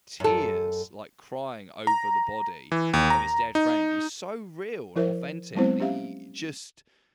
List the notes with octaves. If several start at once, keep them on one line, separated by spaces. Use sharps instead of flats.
F#2 A4
A#5
E3
D#2
A#5
D#4
F3 E4 A#4 C5 E5
F#3 G#3 B3 C4 E4 C5
C#4 G4 E5 F5